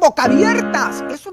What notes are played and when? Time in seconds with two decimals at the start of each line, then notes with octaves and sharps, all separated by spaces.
0.24 A#2 G#3 C#4